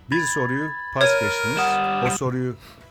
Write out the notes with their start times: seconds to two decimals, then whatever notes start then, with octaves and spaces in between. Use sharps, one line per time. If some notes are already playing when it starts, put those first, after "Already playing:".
0.12 B5 G#6 A6
1.01 A#4 C#5 F6 G#6 D#7
1.57 G3 F#5 D#6 E7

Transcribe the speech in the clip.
Bir soruyu pas geçtiniz. O soruyu